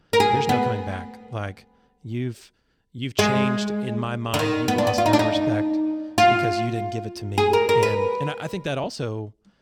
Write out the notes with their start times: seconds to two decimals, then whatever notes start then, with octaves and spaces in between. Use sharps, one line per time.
0.13 A#4
0.20 G#4
0.49 B3
3.19 G#3
4.34 D3
4.39 D#3
4.68 B3
4.78 D4
4.87 B3
4.98 F4
5.06 D#4
5.13 D4
5.19 D#4
6.18 F4
7.38 G#4
7.53 A#4
7.69 A#4
7.83 B4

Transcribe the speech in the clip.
there's no coming back. Like you've you've changed in my mind. You've lost my respect because you didn't give it to me. And and I think that also